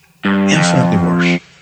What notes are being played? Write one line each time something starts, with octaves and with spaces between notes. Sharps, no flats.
G2
F2